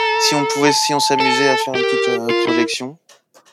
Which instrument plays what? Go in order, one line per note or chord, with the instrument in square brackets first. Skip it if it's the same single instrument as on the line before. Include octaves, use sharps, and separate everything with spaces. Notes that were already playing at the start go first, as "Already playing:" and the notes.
Already playing: [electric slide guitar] A4 [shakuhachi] A#5
[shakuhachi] A#5
A5
[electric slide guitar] A4
[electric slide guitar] G4 [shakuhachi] A#4
[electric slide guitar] F4
E4